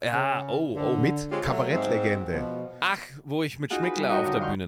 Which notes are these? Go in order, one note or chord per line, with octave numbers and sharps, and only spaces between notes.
C#3
D3
G#3 C4 C#4 F4 G4
F#3 A3
G#2 C4
B2 F3
D#4 F4 F#4 G#4
B4
G3
D#4 F#4 A#4 C#5 D#5 G5
G2 D3 D#4
F5 C6 C#6 F6 G6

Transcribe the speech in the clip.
Ja, oh, oh. Mit Kabarettlegende. Ach, wo ich mit Schmickler auf der Bühne